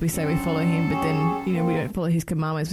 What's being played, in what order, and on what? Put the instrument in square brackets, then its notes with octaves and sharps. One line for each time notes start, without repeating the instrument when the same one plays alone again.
[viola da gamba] F#2 A4 [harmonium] C4 D4
[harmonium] G4 G#4 C#5
A#3 C4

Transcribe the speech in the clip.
We say we follow Him, but then you know we don't follow His commandments.